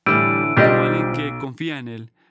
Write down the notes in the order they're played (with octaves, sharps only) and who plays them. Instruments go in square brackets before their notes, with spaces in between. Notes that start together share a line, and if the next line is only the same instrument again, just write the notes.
[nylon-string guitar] A2 D3 E3 [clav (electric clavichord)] G3 [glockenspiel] E6 D7 D#7
[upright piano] B1 [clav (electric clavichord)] G3 D4 G4 [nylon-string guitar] F4 C5 D#5